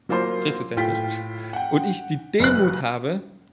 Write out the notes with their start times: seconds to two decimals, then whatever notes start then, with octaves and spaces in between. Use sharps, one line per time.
0.09 F#3 A#3 F4 C5 C6
0.77 A2 F4 G5 B6
1.53 F#5 G5
2.39 F#1 F#2 B4 F#6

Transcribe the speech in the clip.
christozentrisch, und ich die Demut habe,